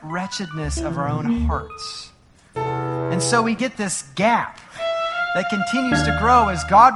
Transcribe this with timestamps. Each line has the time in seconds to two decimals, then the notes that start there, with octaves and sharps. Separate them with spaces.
0.10 B5
0.32 F#6
0.51 D6
0.64 C#2
0.77 E4
0.90 E3
1.06 B2
1.24 A#3
1.37 D2
1.51 A4
1.70 D#6
2.56 E2 C3 A4
4.79 E5
5.14 F5
5.91 D#2 D4 G#6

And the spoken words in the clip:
wretchedness of our own hearts. And so we get this gap that continues to grow as God